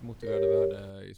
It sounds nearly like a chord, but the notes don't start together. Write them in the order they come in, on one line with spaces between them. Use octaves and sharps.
A#4 C#5 G4